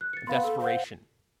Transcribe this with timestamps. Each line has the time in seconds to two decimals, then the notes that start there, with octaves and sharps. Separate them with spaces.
0.01 F#6
0.13 A6 C#7
0.27 B3 F5 B5 C6
0.43 A4
0.60 C5 F5 F#5